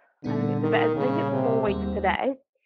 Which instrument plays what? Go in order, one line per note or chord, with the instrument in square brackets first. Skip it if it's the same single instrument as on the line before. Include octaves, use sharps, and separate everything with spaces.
[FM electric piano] A#2 G3 B3 D#4 [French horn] D3
[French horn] D#3
[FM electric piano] A#2 G3 A#3 [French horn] C#3
[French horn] C3
[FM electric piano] D#2 D#3 G3 A#3 [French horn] G#2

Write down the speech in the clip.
I think it's about, I think it's four weeks today,